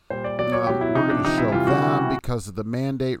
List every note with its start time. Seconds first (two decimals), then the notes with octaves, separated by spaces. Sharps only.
0.10 A#2 G3 C5
0.24 D5
0.39 B2 F#3 D5
0.52 C#5
0.67 B2 F#3 G4
0.81 E4
0.95 C3 F3 D#4
1.10 D4
1.24 C3 F3 D#4
1.38 E4
1.52 C3 E3 G3 F4
1.67 F#4
1.81 C3 E3 G3